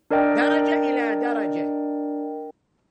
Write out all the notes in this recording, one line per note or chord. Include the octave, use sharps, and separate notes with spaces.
D4 A#4 D5 D#5 G5